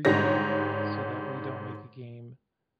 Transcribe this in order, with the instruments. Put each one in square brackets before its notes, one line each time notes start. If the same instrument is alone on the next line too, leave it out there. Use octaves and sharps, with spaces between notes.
[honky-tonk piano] G#2 D3 G3 G4 C#5 A#6